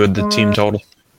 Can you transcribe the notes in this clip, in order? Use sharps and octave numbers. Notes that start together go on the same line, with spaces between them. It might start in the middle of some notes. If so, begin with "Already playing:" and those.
G#3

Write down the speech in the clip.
had the team total.